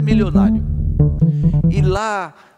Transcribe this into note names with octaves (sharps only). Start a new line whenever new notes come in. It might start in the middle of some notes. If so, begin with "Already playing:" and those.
Already playing: D3
E1 A3
E1 G3
A3
D2
E1
D2 D3
D3 E3
E1 E3
D3
E1 E3
D3